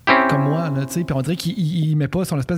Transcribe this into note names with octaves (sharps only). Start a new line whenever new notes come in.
C4 C#4 E4 G4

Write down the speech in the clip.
comme moi, là, tu sais, puis on dirait qu'il il- il met pas son espèce